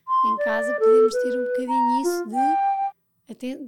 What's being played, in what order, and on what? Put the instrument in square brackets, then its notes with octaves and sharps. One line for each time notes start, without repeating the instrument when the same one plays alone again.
[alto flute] C6
D5
A4
B4
A#5
F4
G5